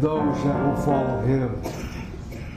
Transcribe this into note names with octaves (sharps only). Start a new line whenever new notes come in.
F#2 D3 F3 A3
F#2 D3 F3 A#3 D4
G3 A#3 D#4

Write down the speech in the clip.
those that will follow him.